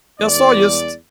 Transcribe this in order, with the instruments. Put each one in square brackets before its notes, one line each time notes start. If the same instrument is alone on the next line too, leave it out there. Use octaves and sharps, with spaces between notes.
[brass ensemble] E2 D5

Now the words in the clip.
Jag sa just